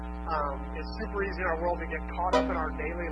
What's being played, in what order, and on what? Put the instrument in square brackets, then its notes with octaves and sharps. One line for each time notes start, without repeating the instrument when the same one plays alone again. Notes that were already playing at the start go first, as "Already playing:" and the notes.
[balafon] C4 [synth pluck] B4 D#5 D7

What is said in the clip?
Um, it's super easy in our world to get caught up in our daily